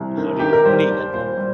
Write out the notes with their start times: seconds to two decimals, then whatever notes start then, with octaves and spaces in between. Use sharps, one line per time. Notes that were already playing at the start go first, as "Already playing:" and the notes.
Already playing: C2
0.18 D#3
0.39 D#3 G4
0.53 A#4
0.65 G3 C5
0.89 D#2
1.14 A#2 C5
1.37 G3